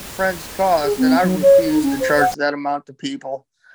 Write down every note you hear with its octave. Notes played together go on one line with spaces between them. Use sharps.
G#4
C4
F#3
C#5
D#4
C#4
C5
F#5